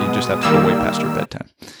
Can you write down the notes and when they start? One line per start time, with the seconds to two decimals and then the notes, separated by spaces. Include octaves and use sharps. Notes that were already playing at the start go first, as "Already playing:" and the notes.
Already playing: B2 G#3 B3 D#6
0.43 D#3 G3 A#3 E6